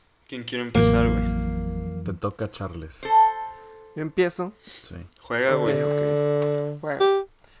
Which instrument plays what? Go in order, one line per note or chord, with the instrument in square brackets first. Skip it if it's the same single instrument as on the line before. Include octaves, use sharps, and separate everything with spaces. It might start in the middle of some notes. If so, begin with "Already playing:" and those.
[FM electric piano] A1 [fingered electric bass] F2 E3 F#3 [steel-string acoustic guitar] A#3
[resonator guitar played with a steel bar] A4 C5
[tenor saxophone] D3
G4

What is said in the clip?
¿Quién quiere empezar, güey? Te toca, Charles. Yo empiezo. Sí. Juega, Ok, güey. ok. Bueno.